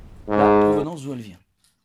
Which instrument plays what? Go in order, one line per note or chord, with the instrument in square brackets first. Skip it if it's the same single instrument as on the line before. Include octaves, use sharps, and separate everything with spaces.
[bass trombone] G#2